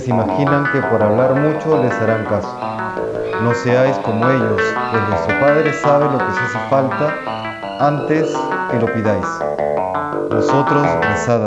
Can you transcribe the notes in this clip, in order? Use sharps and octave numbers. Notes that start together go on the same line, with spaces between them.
F#2
F#2
E3
B3
F#2
F#2
D3
A3
G2
G2
A3
D4
B2
B2
A2
F#3
A1
A1
F#3
C4
G2
G2
G2
E3
A1
A3
B2
G3
E2
D4
A3
E4
B2
B2
F#3
B3
A2
A2
G3
C4
A2
E4
G2
E3
G1
G1
C3
F#3
C2
C4
C3
E3
D2
D2
F#2
D3
G1
G1
C3
E3
E2
A3